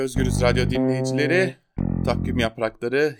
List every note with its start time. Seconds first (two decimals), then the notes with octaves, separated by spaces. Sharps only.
0.16 G1
0.75 C3
1.78 F1